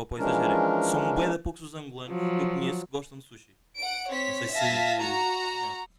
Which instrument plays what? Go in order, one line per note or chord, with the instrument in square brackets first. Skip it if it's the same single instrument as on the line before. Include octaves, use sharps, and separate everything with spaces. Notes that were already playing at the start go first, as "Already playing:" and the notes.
[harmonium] E3 F3 G#3 C#4 D4 A#4
[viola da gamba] F3 F#3
[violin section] F#5 D7
C4 C#5 B6
E5 F5 A5 A#6 B6
F#4 A#5